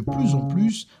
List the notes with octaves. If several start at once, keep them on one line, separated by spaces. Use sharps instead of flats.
C#3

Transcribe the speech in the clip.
plus en plus